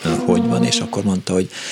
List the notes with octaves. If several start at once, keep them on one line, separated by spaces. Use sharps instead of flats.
F4
B3
A#3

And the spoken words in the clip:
hogy van, és akkor mondta, hogy,